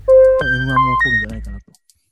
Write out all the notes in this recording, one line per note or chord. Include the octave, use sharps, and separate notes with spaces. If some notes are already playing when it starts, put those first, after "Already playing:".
C5
G6
C6
A#6